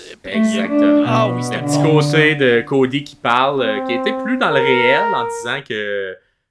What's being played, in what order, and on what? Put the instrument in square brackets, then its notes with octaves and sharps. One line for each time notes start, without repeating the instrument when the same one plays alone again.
[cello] A3
D4
B2
D3
[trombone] C4
A#4